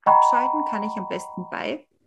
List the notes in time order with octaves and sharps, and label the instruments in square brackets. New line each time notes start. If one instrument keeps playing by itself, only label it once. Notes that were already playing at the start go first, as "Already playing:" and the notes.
[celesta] D#5 F#5 G5 A#5 B5 C#6